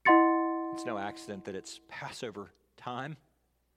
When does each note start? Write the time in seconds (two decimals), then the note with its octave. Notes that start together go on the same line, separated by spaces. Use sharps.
0.05 E4 D#5 F#5 C6 A6 C#7